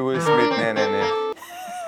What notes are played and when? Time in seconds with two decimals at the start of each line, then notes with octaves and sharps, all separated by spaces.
0.14 E3
0.26 D3 A#4
0.39 D4
0.51 C4
0.76 C4 A4
1.01 A#3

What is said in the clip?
Will Smith, ne, ne, ne.